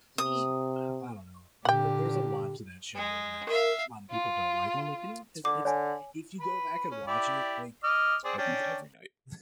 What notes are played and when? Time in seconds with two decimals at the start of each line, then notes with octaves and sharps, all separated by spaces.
0.18 C3 D#6
1.65 A#2 D3 G4 F#5 G5
2.95 G#3
3.48 A#4 E5 F5
4.10 F4
5.45 D3 D6
5.65 D3 C#5 G#5
6.41 B4 B5
6.91 C#4
7.07 E4 G4 D5
7.84 D#5 D6 F6
8.24 C4 G#4 D5
8.38 C#4 D4 G5